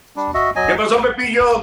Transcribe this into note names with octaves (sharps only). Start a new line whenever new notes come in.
G3 D4
F#4 D#5 E5
F#3 D#5 G#5